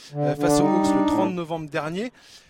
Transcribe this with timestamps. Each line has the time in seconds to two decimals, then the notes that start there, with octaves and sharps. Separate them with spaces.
0.12 D3
0.35 D3
0.47 D4
0.59 G3 D#4
0.83 D4
1.06 A2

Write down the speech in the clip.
face aux Hawks le 30 novembre dernier.